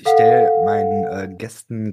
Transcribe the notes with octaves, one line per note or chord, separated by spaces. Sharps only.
A4 F5 F#5